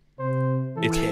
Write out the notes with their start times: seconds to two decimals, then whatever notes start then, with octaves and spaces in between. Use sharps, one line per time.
0.19 C3 C5
0.76 E3 A4